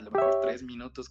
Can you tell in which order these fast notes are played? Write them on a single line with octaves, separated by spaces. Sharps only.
G4 E5 C#5